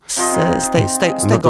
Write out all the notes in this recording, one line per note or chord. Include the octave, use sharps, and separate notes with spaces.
C3 F3 F4 D#5
C3 D#4
G#3